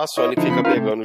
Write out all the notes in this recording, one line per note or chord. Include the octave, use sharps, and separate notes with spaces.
E4 C#5 D#5
D3 F3 D#4 E4
C#3 F3 B3 B5
C#4 D#4 F4 A#4 B4 F5
C3 A3